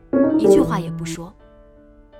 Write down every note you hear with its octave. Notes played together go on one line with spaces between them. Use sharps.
C#4
D#4
D#4
G3
E3